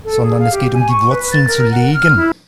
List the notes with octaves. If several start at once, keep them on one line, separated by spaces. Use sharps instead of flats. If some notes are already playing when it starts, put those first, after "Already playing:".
A4
G#4
F5
G4
G#5
C#6
B4
A6
A#4
F#5
F6
E4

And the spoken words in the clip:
sondern es geht um die Wurzeln zu legen